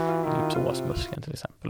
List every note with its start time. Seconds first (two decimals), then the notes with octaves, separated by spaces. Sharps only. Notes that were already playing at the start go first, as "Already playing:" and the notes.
Already playing: E3 F#4
0.08 F4
0.23 D#3 E4
0.40 F4
0.55 C3 F4